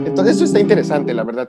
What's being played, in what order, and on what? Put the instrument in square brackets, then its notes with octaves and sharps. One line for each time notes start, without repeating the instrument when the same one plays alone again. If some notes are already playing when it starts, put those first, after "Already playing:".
Already playing: [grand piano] C#3
G3
E3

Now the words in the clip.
Entonces, eso está interesante, la verdad.